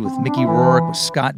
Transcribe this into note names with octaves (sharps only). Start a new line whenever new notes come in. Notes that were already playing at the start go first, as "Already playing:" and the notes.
C4
C4
D4
E4
E3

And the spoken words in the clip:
with Mickey Rourke, with Scott